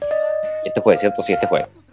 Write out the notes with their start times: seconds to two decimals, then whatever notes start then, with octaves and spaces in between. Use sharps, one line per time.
0.02 D5
0.11 D#5
0.92 F5
1.33 F5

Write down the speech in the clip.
Este jueves, ¿cierto? Sí, este jueves.